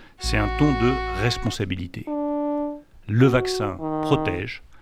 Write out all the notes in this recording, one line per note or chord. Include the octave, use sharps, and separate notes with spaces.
A1 F#4
D4
F#4
D#3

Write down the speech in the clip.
C'est un ton de responsabilité. Le vaccin protège.